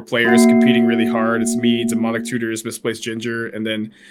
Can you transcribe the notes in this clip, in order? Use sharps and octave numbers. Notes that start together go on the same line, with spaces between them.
A#3 F#4 E5 F#5 C7